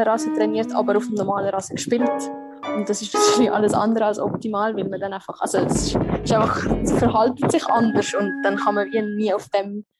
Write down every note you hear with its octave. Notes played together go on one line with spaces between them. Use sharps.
D#4
B3
C#4 A#4 B4 D5 G#5 C#6
D4 D5 E5 F#5 B5 D6
E4 G#4 G#5
F#1 E2 G#3 D4
G#1 G2
D3 A3 A#3
F#2
F1 A3
G#2 D#3 B3 C4
C#4 G#6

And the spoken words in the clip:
Rasen trainiert, aber auf dem normalen Rasen gespielt. Und das ist natürlich alles andere als optimal, weil man dann einfach, also es ist, einfach, es verhaltet sich anders und dann kann man wie nie auf dem,